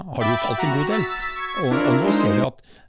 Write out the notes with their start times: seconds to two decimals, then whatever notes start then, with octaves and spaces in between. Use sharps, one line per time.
0.20 E5 G5 B5 D6 A6
0.58 F#4 A#5
0.91 E6 A6 B6
1.36 C#6 G#6
1.70 D4 E4 F4 A#4
2.05 G#3 D#4 C5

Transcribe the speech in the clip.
har det jo falt en god del. Og, og nå ser vi at